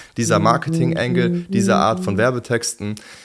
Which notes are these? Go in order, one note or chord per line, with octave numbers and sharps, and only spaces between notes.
E3
E3
F3
G3
F#3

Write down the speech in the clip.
dieser Marketing-Angle, diese Art von Werbetexten.